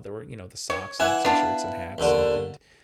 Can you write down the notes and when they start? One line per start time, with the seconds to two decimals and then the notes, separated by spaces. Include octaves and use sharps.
0.70 C#5
1.00 E3 E4 F#5 G#5
1.25 B3 D4 F4
1.98 D#2 D3